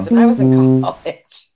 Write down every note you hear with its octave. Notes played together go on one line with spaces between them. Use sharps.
A#3
C3